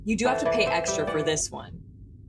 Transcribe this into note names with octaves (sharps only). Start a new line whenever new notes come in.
E3 A4 C5
E3 B4 D5
C4 C5 E5
G3 E5 G5
E3 D5 F#5